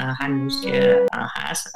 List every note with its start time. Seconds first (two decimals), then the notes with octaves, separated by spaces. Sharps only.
0.20 C#4
0.63 G3 B4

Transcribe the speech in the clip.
هنوز که هست.